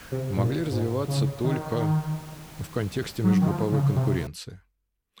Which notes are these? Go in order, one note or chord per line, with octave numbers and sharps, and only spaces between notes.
C3
A#2
G#2
C#3
D#3
F#3
D#3
F3
C#3
C3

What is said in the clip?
могли развиваться только в контексте межгрупповой конкуренции.